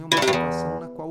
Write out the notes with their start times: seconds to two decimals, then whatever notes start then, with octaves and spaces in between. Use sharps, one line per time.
0.12 E3
0.17 G2
0.22 C3
0.27 G2
0.33 E2